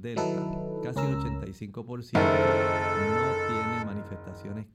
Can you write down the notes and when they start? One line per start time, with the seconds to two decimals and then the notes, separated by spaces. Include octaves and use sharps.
0.16 D#3 F#3 D#4 E4 A4 B4
0.96 C#2 C#4 A#4 A#5 E6
2.15 F#1 D#3 C4 E4 A4